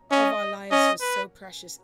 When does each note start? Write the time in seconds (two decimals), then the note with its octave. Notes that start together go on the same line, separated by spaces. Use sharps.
0.11 C#4 D#5
0.71 C#4 D#5
1.01 B4